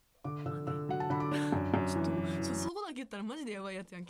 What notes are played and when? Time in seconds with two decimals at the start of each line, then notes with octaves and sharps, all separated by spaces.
0.24 D3 D6
0.46 D3 E6
0.67 D3 E6
0.89 F#3 F#5
1.00 A5
1.10 D3 B5
1.20 D6
1.32 D4
1.52 F#2
1.74 F#2
1.96 E3
2.17 E3
2.38 E3